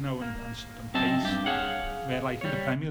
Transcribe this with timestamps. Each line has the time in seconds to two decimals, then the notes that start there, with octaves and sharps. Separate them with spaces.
0.22 A#3
0.94 F#2 C4 D#5 E5 A5
1.23 G2 G4
1.46 G#4 C#5 F5 F#5
2.41 G3 C#5